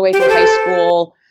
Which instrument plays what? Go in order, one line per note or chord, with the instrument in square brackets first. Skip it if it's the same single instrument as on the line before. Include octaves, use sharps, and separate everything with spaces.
[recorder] G4
C5
A4